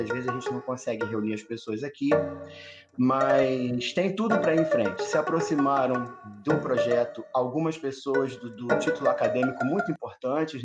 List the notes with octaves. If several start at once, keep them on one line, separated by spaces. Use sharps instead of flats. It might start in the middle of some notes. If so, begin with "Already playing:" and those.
Already playing: F2 F3 B3
A#4
F#4
G#4
A#4
F#2 D#3 A#3 D5
D#5
D5
D#5
B1 B2 F#3 D4 F5
D#5
D#5
D5
A#4
G#4
A#4
F#4
G#4
F#4
F4
F#4
D2 D3 F3 A#4
D5
D#5
B4
D2 D3 G#3 B3 D4 A#4
B4
D5
D#5
F5
F5
F5